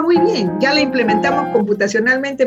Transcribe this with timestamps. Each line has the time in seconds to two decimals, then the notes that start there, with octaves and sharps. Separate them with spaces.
0.16 F3 G#5
0.47 D#4
0.77 C4
1.08 F3 G#5
1.24 F5
1.32 G5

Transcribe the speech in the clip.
muy bien. Ya la implementamos computacionalmente